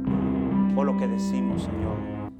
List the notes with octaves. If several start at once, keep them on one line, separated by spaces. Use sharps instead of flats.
D#2 C3 G3
G3
C2 F2
G#2